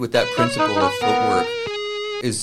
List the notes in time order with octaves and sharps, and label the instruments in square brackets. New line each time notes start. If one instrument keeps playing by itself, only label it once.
[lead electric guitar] B4
[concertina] E4 [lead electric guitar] C#5
[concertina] D#4 [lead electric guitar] B4
[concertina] D#4
[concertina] C#4 [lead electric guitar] B4
[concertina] B3 [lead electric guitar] A#4
[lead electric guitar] G#4